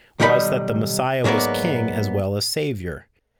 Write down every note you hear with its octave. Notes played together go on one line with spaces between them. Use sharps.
B1 D#3 G3 D#4 B4 B5
G#2 F#3 A#3 B3 D5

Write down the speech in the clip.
was that the Messiah was king as well as savior.